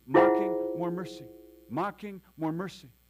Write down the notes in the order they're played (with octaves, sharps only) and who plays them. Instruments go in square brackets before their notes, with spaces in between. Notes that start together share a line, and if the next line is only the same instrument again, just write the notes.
[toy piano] E4 F4 G#4 C5 E5 F#5